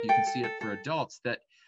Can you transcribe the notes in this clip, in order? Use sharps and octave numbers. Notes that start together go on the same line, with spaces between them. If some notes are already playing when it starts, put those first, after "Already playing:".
Already playing: A#4
A4 G5
A4
A4
A4